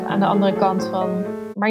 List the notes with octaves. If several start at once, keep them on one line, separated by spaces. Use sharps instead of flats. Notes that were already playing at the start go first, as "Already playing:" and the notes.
Already playing: F#3 A3 F#4
E3
A3 G#4
G#4
F#3 A4
A2 C5
G#3 D#5
A3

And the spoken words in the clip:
aan de andere kant van, maar